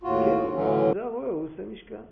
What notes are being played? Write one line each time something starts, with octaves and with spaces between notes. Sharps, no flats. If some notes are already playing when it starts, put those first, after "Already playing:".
D#2 A2 F4 F#4
G2
A2 D3 E3 F#3 C#4